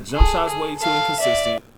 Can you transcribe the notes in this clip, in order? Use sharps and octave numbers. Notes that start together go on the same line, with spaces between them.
G#4 A4
G#4
A4 F5
D5 E5